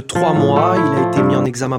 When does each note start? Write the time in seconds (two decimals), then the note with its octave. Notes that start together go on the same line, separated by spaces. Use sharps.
0.15 F3
0.36 A2
0.56 A3
0.76 E4
0.97 F3
1.17 G2